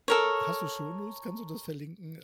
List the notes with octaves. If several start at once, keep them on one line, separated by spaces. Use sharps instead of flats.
A4 A#4 C#5